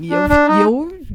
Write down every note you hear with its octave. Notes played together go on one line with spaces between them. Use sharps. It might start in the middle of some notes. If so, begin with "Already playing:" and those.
D4
D4
D#4